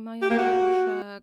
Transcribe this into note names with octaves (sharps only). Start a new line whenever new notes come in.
G4
A#3
F#4